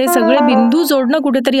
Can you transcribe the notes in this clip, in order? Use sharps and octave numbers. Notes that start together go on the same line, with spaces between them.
F4
E4
D4
C4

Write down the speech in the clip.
हे सगळे बिंदू जोडणं कुठेतरी